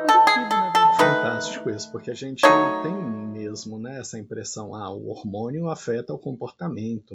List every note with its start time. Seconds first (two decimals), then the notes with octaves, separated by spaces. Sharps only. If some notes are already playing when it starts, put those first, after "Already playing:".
Already playing: E3 D#4
0.09 A4
0.27 G#4
0.51 A4
0.75 A4
0.99 D#3 A3 D#4 B4
2.43 F#3 A3 D#4 C#5